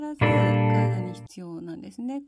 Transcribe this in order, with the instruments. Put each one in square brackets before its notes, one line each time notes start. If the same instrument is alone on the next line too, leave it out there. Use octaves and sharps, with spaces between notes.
[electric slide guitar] A#2 G3 A#3 D4 A4